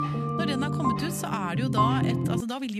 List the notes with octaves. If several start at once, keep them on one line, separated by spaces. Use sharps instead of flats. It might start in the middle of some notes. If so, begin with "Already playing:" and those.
Already playing: D3 D6
A#3
G3
D3
G3 C6
D4
G3
C3
C3 C6
F3
F3